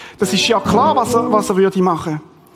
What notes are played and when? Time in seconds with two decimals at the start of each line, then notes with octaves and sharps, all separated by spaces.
0.21 B3 F#4 D5
0.41 D4
0.65 F3 G#3 A3 C#4 F#4 A#4
0.79 A3 D4 E4 G#4 C#5
1.06 D#3 B3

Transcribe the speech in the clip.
Das ist ja klar, was er, was er würde machen.